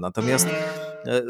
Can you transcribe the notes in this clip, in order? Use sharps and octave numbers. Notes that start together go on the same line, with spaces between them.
A3
A2
F2
D#3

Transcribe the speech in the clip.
Natomiast